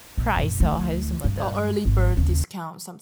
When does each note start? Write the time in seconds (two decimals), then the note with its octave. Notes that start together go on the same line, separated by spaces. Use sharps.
0.18 A#1
0.36 F#2 A#2
0.60 D2 E3
1.24 G2
1.85 G#1
2.17 D#2 C#3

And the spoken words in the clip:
price 哦，还是什么的、oh,，early bird discount something。